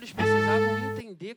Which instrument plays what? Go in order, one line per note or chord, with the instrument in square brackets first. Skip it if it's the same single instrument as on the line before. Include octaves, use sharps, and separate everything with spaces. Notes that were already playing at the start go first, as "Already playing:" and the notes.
[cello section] G#2 A4